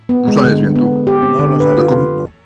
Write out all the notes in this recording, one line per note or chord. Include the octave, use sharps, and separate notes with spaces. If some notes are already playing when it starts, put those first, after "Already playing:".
B3
G#3
D3
B3
G4
C4
D3
B4
F4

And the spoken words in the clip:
No sabes bien tú. No lo sabes bien, no.